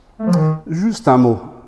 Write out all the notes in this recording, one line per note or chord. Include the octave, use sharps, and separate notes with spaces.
A3
F3
D#3